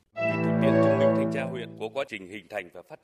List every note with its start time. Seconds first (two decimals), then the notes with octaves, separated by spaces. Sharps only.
0.17 A2 E3 G3 E5
0.62 C#5